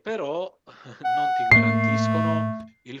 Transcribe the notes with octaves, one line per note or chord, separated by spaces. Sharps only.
F#5
A2 A3 A#3 C7